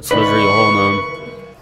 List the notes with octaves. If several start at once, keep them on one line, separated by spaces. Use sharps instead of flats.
F#1 D#3 B4 D5 C#6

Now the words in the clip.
辞了职以后呢，